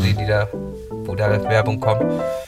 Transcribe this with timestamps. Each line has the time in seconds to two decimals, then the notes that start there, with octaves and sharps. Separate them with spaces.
0.16 E2 D5 F#5
0.36 B4 D5
0.53 D3 G3 B4
0.72 A4
0.91 A2 A4
1.08 B4
1.26 G3 B3 B4 D5
1.45 D5 F#5
1.63 C3
1.82 C5 E5
2.00 E3 B3 D4 B4 D5
2.19 C5 E5